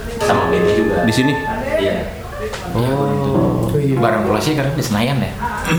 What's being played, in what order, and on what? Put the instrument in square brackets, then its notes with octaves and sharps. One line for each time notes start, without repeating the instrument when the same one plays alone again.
[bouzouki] A#2 G#3 [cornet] A5
[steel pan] D3 E3 F#3 D4 E4 C#5
F4
F#4 A#4 B4